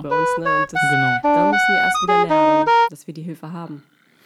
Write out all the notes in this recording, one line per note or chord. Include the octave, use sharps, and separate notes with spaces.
B4
C#5
F#5
D4
F#5
D#6
G#4
D#4
A#4